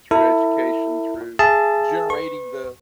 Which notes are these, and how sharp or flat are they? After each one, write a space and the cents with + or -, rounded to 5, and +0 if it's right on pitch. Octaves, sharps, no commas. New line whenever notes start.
E4 +0 A4 +40
G#4 +0 E5 +35 A5 +0
B4 +30 C#6 -35